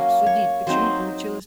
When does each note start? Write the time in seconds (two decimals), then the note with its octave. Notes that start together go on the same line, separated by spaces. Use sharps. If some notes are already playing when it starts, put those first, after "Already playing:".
Already playing: F#3 A#3 C#4 F5
0.26 C#5
0.67 F#3 C4 D#4 C5